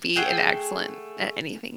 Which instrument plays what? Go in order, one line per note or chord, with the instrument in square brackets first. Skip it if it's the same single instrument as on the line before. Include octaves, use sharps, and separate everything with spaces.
[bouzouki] A3 G#4 F#5 G5